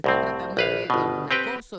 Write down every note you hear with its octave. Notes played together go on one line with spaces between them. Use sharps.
C2 A2 C4
A#1 B4 F5
G1 B2
C4 G4 B4 G5